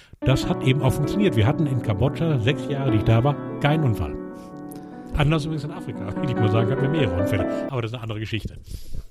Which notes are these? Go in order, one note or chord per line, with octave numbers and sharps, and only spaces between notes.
D4
E4
B2 F#3 F#4
B2 E4
F#3 C4 F#4
A3 E4
D4
B2 E4
B2
C4
A3
B2
B2
C4
A3
B2 E4
B2
C4
A3
D3 F#3 F#4
D3
B3
F#3
D3
D3
B3
F#3
D3
D3
B3
F#3
D3 F#3 F#4
D3 F#3 F#4
G3 B3 G4
F#3 B3 B4
C4 C5
C3 D4 D5
A3 E4 E5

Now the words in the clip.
das hat eben auch funktioniert. Wir hatten in Kambodscha, sechs Jahre, die ich da war, keinen Unfall. Anders übrigens in Afrika, will ich mal sagen, hatten wir mehrere Unfälle. Aber das ist eine andere Geschichte.